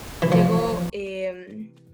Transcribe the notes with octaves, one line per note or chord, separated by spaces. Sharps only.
E3
F3